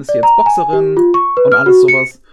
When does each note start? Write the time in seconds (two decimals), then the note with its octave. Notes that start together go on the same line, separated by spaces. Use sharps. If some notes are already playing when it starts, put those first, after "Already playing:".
0.09 D5
0.23 A#5
0.46 G#5
0.73 G4
0.97 F4
1.14 C#6
1.37 B4
1.52 F6
1.66 F#4
1.88 C#7